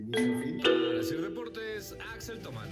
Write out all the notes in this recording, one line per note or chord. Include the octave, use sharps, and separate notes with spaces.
B3 A4
E4 F#4 G#4 A#4 B4